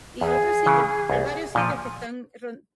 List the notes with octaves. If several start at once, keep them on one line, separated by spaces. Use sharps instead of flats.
E2 G#4
C#3 E3
C2
A#2 F3